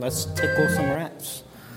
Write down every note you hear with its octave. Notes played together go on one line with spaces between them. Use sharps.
G#1 F#2 D#3
C5 G6 B6
F#2 D#3 F3 G#3
D#2 B2 C4 C#5 G5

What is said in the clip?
let's tickle some rats.